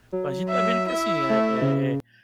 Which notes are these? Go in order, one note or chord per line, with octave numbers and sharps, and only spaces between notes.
F#3
E5
E4 E5
A3
C#3